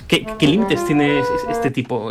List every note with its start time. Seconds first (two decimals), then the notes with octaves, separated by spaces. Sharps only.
0.24 A3
0.38 D#2
0.55 G3
0.74 F4
0.90 D3
1.07 B4
1.46 A#3